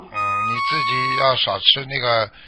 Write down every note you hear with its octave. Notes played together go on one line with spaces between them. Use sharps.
D#6
C#6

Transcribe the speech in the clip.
嗯，你自己要少吃那个，